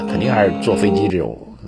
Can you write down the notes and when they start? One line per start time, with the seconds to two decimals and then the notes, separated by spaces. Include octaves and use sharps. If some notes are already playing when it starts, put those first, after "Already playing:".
Already playing: C#2 A#4
0.08 F3
0.24 C#4
0.39 C#3
0.55 C#2
0.70 C#3 A#4
0.87 G4